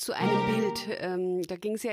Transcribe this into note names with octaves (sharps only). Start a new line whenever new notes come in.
C3 G3 A#3 G4 A#4